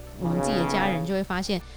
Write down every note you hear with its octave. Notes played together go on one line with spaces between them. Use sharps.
B1 C#3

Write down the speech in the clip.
我们自己的家人就会发现，